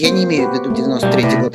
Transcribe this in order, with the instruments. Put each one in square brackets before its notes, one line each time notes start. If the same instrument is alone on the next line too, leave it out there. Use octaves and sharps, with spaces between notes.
[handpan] A#3 C4 C5
F#4 G4 B4
A3 A#3
[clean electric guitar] B1 G3 [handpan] B2
[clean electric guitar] A2 [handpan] C3 B4 D5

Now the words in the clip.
Я не имею в виду 93 год